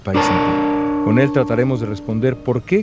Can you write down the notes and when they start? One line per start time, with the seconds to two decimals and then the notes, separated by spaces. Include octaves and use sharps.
0.14 D4 A#4 C#5 A5